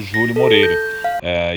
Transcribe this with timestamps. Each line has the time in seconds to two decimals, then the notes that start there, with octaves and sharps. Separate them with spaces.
0.14 A#6
0.36 A4
0.63 G6
1.04 F5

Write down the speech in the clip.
Júlio Moreira. É,